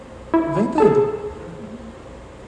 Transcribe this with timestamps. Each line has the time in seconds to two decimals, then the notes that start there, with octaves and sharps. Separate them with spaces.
0.34 E4
0.78 G#4 A4 A5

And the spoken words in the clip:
vendendo.